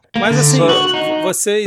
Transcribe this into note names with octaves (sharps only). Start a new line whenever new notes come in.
A#3
D3
F#4
D#4